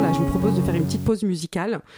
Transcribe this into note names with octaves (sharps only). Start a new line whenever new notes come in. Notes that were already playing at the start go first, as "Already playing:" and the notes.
Already playing: E2 C#3 C#4
F#2 C#3